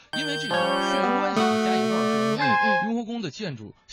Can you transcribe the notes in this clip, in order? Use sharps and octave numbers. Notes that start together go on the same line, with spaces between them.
D#3 G6
F3 G3 C#4 C#5
B3
A3 F#4 F#5 D#6
D5
C5 G#5 C6 A6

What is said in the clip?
因为这有血缘关系啊，加引号的血缘关系，嗯嗯雍和宫的建筑